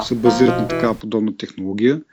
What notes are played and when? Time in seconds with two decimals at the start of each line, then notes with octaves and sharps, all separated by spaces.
0.25 F3 A#3
0.47 B2 F3
0.69 B2 E3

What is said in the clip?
се базират на такава подобна технология.